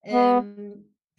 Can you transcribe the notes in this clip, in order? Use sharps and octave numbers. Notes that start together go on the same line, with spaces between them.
B3